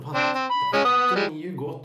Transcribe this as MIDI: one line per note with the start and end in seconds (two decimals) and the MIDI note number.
0.15 0.30 60
0.15 0.30 62
0.35 0.46 60
0.51 0.68 83
0.73 0.83 56
0.73 0.83 61
0.85 1.12 59
0.85 1.12 87
1.15 1.24 55
1.15 1.24 56